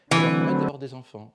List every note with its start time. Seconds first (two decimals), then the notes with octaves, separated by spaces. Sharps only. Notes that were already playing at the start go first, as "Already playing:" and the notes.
0.11 D3 E3 F#3 A3 C4